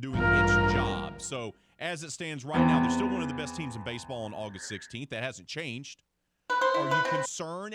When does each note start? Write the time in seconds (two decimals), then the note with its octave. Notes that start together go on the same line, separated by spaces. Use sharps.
0.13 A1 G2 F4 A#4
2.54 E2 B3 C4
6.50 B4
6.61 C5
6.74 E4
6.91 B4
7.05 C4